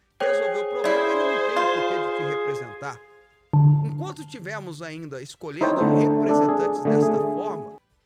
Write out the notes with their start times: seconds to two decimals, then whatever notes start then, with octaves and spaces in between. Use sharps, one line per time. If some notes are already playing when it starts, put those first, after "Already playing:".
0.20 G#4 C5 C#5 G5
0.84 C#3 E4 C5 D5
1.56 F4
3.53 D3
5.61 D#4 E4 C5 C#5 G5
5.79 D3 A3 C5
6.29 D4 A4
6.49 G#4
6.85 D3 A3
7.02 G#4